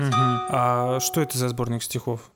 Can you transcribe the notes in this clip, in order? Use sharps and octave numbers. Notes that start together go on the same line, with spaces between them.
F#4 D6 D#6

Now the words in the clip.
Угу. А что это за сборник стихов?